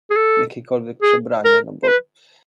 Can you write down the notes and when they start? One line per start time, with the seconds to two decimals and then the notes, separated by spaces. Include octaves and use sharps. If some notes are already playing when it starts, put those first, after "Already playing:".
0.10 G#4
0.16 A4
1.02 G#4
1.45 A#4
1.83 C5
1.88 B4